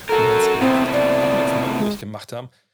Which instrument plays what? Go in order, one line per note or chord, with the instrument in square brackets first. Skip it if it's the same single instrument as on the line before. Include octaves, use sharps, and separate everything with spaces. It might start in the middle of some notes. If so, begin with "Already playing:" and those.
[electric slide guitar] F#4 A#4 [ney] A4
[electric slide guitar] A2 C3 B3 [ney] C4
[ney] D5
G#3